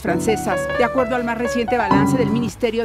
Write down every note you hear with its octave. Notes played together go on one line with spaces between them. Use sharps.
G1 G2 F#3 B3 E4
F#5
C#5
C#5
D5
E5
C#5
F#5
A5
G1 F#2 C#3 G3 C#4 B5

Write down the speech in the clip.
francesas. De acuerdo al más reciente balance del Ministerio